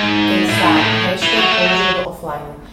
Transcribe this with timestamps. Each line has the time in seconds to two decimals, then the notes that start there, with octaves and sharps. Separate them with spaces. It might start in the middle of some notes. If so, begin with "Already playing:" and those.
Already playing: G#2
0.49 A2
0.62 G#2
0.76 A2
1.22 E3
1.37 F#3
1.51 A3
1.66 F#3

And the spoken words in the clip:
keď sa hashtag použije do offline?